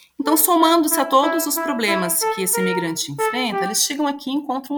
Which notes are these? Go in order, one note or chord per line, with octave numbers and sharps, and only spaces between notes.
A4
F4
E4
E4
E4
E4
A4
A#4
A4
G4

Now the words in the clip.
Então, somando-se a todos os problemas que esse imigrante enfrenta, eles chegam aqui e encontram